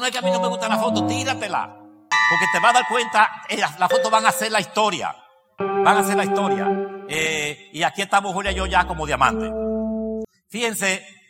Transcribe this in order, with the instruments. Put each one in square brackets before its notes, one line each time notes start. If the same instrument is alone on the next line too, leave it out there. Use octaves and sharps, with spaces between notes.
[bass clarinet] F#3
A3
G#2
[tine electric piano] A5 B5 D6 A#6 B6
[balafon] C5
[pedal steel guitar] G3 [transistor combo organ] G4
[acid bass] C2
[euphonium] A3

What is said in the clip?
No es que a mí no me gusta la foto, tíratela. Porque te vas a dar cuenta, las fotos van a ser la historia van a ser la historia. Eh, y aquí estamos Julia y yo ya como diamante. Fíjense